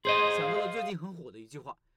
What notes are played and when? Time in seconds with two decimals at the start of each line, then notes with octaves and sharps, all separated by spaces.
0.05 G#4 C5 D#5 C6
0.42 F5